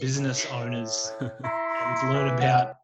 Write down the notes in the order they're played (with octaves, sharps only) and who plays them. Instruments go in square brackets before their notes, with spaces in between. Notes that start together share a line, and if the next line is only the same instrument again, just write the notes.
[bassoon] A2
[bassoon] E4 [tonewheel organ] A#5 C6
[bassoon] E3
[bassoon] A2 [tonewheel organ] F#5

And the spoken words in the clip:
business owners and learn about